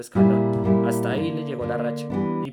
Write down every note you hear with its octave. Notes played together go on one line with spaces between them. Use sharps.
A#2 G3 A#3 E4
A#2 G3 A#3 E4
D3 A#3 D4
D3 A#3 D4
E3 G3 B3 D4